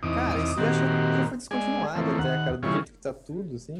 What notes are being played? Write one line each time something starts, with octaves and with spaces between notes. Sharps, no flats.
E2 C3 D#4 D6 D#6
A#2 D#3 A#3 C4 F#4 G4
G#3 G#4 D5 G#5
C#3 E3 F3 A3 A#3 C4
D#2 F#5
C#3 E3 G3 C#4 F4 G#4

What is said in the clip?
Cara, isso já, já foi descontinuado até, cara, do jeito que tá tudo, assim.